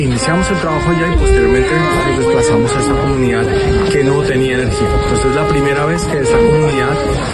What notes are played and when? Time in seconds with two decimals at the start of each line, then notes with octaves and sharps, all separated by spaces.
0.18 C4
0.69 F4
1.19 G4
1.69 F4
2.20 A#4
2.69 G#4
3.20 G4
4.71 G#4
6.22 A#4
6.73 G#4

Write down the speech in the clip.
iniciamos el trabajo allá y posteriormente nos desplazamos a esa comunidad que no tenía energía. Entonces es la primera vez que esa comunidad